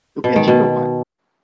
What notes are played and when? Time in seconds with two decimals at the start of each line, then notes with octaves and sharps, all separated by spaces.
0.24 B2
0.36 D#3
0.48 B2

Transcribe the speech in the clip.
Eu perdi meu pai.